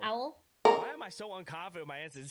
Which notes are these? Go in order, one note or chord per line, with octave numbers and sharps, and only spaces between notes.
A#4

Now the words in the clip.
owl. Why am I so unconfident with my answers?